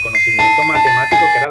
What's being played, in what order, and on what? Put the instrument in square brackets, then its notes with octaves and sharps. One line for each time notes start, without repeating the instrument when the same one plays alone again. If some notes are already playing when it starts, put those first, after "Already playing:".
Already playing: [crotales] D#7
C7
[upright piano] A5 [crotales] C7
[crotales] C7
[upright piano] A5
[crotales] A6
[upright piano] G#5 [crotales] C7